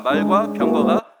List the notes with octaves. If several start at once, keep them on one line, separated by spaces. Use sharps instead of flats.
G#3 C#4 D4
A#3 B3 E4 F#4 G#4
G#3 B3 C5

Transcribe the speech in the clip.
말과 병거가